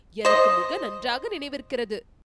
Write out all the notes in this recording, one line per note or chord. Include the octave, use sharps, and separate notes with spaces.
C5 D#5